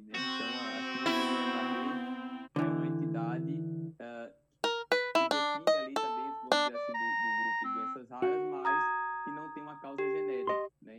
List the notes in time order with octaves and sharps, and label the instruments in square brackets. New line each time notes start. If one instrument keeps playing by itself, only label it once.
[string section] C4 [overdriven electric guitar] F#4
[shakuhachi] B3 [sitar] E4
[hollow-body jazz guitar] D3 E3
[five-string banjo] A#4
B4
E4
D4
D#5
A4
D4
[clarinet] D5
A#5
C4
[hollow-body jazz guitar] F#4
[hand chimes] A#5 D#6 G#6
G4
[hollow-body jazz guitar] D#5 C6